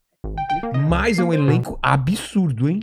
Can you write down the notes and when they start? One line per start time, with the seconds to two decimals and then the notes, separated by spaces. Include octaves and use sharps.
0.24 G#1
0.38 G5
0.50 G5
0.63 A#3
0.74 D#5
0.90 C#2
1.05 C7
1.18 A#3
1.33 C5
1.48 B2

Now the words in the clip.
Complicado. Mas é um elenco absurdo, hein?